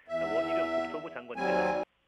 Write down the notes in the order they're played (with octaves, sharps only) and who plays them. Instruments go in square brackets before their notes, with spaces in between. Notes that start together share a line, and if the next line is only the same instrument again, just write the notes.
[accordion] E2 E5
D#2 F#3 G3 C4 G#5